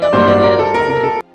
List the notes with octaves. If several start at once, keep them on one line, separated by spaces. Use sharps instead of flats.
D5
G2 F#3 A#3 C5
D5
A#4
A4
A#4
A#4
A4